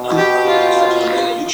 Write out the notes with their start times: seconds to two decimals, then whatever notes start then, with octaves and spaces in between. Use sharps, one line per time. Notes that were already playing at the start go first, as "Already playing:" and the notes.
Already playing: B2
0.17 G4
0.47 F4
0.78 F4